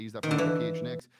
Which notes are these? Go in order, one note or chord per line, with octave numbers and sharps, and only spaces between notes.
D#3
D3
E3